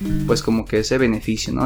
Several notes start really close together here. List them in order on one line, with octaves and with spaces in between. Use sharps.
G3 D#4 D3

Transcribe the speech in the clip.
pues como que ese beneficio, ¿no?